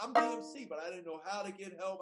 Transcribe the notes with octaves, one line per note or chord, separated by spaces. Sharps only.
A#3 D#4 F5